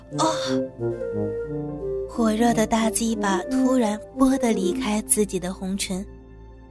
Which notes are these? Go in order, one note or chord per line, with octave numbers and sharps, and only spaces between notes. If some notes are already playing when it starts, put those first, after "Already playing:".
D3 C5
C3
A#2 A#4
C5
A#4
G#2
D3
G4
D#4
D4
C4
D#3
G3
G#3 D4
D#4
F4
D5
C4
C4 C5
A#3 G#4
F4
C4